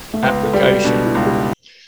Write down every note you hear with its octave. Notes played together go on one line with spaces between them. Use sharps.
A3
C#2 B3
A4
G3 G4
F#4
B2 D4
E4
C#2
G4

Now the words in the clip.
application.